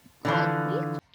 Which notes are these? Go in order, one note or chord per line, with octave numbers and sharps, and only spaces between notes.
D3 E3 F3